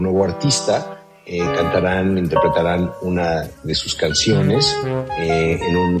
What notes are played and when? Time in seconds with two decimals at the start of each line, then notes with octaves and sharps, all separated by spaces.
0.14 E3 G3
1.39 C#3 B3 G#4 D5
2.36 B4 C#5 D5 A#5 B5 C#6
4.10 F#6
4.32 D3
4.54 G#4
4.83 C3
5.09 G#5
5.29 F5
5.45 F#2
5.61 A#5